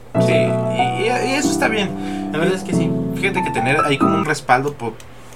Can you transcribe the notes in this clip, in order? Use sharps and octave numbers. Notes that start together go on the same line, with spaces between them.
B2 F#3 A3 E5
E5
E5
E5
F#5
G2 E3 G3
E2 C3 F#3 A3
A5
G5
E6
A2 G3 D#6